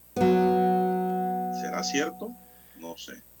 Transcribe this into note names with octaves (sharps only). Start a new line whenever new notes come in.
F#3 B3